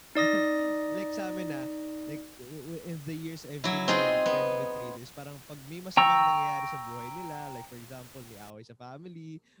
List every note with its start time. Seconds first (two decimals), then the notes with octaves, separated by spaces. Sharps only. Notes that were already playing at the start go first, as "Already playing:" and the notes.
0.15 D#4 D5 D#6 A#6
3.64 F#3 E4
3.88 C4 D#4 F4 G#4
4.26 B3
5.97 G5 A#5 C#6 E6